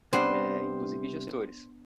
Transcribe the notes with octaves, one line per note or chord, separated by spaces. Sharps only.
C3 G3 B3 D4 B4 C5